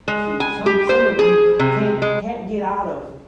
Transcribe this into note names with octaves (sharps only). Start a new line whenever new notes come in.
G#3
G#5
G4
C5
G#4
C3
G#3